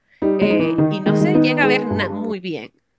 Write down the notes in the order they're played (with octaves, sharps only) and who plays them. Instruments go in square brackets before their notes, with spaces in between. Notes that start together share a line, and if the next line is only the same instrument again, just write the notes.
[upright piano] G3 [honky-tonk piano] D#4
[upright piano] G#3
[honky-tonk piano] D#4
[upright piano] E3
[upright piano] D#3 [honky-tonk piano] D#4
[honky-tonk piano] D#3 [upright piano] G#3
[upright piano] G#3
[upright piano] B3 [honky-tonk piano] D#4
[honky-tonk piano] G#3
G2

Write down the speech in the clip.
eh, y no se llega a ver muy bien.